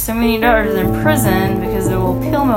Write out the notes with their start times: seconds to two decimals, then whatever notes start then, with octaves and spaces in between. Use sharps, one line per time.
0.22 A4
0.42 D4
0.63 A3
0.83 A2
1.04 A2
1.24 A2
1.44 A2
1.65 A4
1.85 A#2
2.06 C4
2.26 D#4